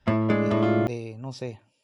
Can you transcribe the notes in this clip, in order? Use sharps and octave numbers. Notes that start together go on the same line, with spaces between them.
A2 E4
G#3 D4
A2 E4
F4